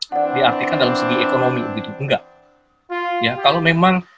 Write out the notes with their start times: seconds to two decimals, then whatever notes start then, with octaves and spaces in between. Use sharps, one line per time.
0.12 E3 C4 D4 D5 F#5
2.90 F4
3.36 G4